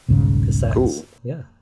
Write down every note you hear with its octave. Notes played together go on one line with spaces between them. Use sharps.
D#1 B1 G#2 C#3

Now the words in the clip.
because that's Cool. yeah,